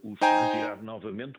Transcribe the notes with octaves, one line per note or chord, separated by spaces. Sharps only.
D#4 C5 G5 G#5 A#5